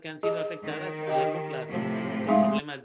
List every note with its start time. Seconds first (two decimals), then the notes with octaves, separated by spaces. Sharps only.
0.23 G#4 D#5
0.63 D#3
1.07 G4 D#5 G5
1.68 A2 C3 F3
2.28 G#3 C4 D#4 G#4 E5 F5